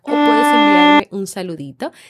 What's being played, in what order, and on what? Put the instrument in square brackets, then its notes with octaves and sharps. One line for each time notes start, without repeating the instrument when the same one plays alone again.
[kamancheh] D4